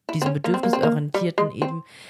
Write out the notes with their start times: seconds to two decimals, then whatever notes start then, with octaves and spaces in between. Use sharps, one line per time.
0.09 E4
0.22 C4
0.26 C#4
0.44 A#3
0.54 C4
0.63 A#3
0.73 C4
0.83 A#3
1.14 G3
1.38 G#3
1.62 C4